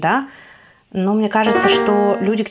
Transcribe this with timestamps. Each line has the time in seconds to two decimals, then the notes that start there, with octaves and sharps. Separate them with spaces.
1.46 A#3
1.55 F#4
1.63 G4
1.72 A#3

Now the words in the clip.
да? Но мне кажется, что люди к